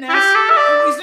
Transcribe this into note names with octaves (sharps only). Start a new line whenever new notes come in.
E4
G4
A4
E5
D5